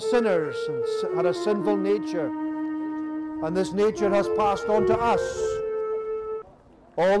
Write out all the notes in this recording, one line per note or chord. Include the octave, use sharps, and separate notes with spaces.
A4
A#4
A4
F#4
F4
D#4
F4
A4
A#4
F#4
A#4
C5
A4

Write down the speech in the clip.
sinners and had a sinful nature. And this nature has passed on to us all